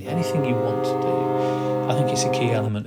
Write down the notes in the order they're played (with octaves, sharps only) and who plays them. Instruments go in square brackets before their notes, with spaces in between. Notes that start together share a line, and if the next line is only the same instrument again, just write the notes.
[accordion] G#2 C3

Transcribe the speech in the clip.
you? Anything you want to do. I think it's a key element